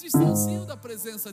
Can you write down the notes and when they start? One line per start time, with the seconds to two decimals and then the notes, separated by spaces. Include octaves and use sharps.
0.14 D3
0.20 D#3
0.26 G#2